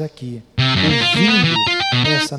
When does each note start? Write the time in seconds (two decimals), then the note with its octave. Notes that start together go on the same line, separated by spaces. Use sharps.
0.59 C3
0.75 F#2
0.89 A#3
1.01 F4
1.16 A#3
1.28 B3
1.44 E3
1.56 A#5
1.67 F4
1.80 G5
1.92 B2
2.05 D#4